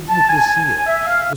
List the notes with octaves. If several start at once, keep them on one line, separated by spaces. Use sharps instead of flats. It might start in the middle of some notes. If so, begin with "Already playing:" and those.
A5
G#5
G#5
G#5
E5
F5